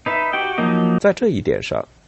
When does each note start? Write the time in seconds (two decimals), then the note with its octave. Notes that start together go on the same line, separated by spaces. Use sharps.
0.06 D#4 B4 E5
0.33 F#4 G4 G5
0.58 F3 F#3 A#3 D#4 D#5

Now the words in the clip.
在这一点上，